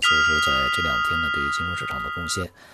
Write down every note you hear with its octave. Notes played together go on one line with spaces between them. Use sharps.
D#6 F6 B6 F7